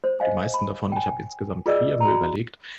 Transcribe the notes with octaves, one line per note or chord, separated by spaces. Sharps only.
C5
C5 D#5 F5 G#5
B5
G5 G#5
F4 G#4 B4 D5 D#5 E6
F#4 A#5